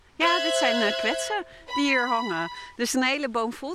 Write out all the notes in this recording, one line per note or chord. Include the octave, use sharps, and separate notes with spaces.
C5 E5 F#6 G#6
B5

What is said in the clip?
ja, dit zijn uh, kwetsen die hier hangen. Dus een hele boom vol.